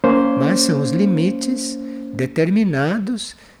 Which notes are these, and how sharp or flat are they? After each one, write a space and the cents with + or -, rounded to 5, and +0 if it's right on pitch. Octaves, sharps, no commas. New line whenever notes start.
A#3 +0 C#4 +20 C5 +0